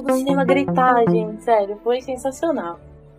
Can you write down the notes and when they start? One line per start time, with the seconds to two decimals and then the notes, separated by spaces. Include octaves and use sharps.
0.09 C4
0.29 F3
0.49 F#4
0.68 F3
0.88 C4
1.07 F3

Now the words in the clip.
do cinema a gritar, gente, sério, foi sensacional.